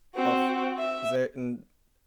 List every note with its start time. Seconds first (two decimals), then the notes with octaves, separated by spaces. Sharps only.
0.15 C4 F#4
0.78 E5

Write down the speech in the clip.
auch selten